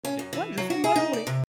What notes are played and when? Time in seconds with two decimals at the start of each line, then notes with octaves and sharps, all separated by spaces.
0.05 C#4
0.19 F#2
0.33 E3
0.57 F#3
0.70 F#4
0.84 G#4
0.96 D#4
1.13 D5
1.27 C3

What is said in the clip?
Ok. Ouais, je fais ma journée.